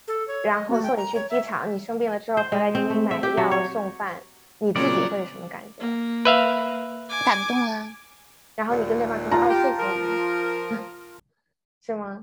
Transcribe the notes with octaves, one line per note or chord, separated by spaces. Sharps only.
A4
C#5
D#5
F#4
G5
A#5
C#5
E5
C5
G#3
C4
A3
E5
G4
F#3
C#5
A#2 C#3 F#3 C4 D5
A#3
B4 E5 F5
G#5 D6
D#2 A#2
F4 A5 A#5
G4
F3 A#4